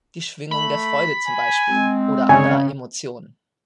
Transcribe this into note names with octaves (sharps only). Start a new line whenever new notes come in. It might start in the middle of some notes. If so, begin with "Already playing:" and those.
A3 B5
G#5
G#3 C4
C#3 C#5 G#5